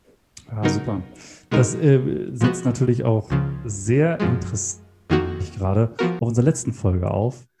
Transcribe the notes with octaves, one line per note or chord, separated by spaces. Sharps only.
C#3 F#3 B3 D#4 A#4
B2 G#3 D#4 A#4
F3 G#3 B3 F#4
C#2 C#3 F3
F#2 F3 G#3
F2 D#3 A#3 D#4 F#4
F3 B3 F#4 A#4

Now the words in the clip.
Ja, super. Das äh, setzt natürlich auch sehr interessant gerade auf unserer letzten Folge auf.